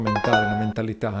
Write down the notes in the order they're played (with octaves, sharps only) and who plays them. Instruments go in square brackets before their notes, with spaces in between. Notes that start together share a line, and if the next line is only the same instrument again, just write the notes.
[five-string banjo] C5
G#5
C#5
F#5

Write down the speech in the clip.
mentale, la mentalità,